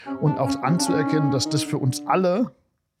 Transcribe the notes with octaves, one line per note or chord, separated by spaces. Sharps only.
C3 C#4
D4
C#3 C#4
B2
C#4
C3
C#3 D4
D3 C#4
D#3
D3
D#3
D3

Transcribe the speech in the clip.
und auch anzuerkennen, dass das für uns alle,